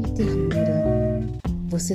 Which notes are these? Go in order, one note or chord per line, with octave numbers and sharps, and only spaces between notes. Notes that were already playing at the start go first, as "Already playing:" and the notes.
B1 D3 G4
G#2 E3 A3 D#5
B1 G#2 B2 D#4 F#4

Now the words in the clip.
e ternura. Você